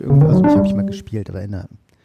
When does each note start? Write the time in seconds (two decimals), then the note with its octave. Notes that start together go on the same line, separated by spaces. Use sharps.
0.10 C#3
0.21 D#3
0.33 F#3
0.44 D4
0.56 G3